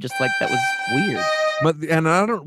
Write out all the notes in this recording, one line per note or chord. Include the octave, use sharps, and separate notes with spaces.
G5
G5
G5
D#5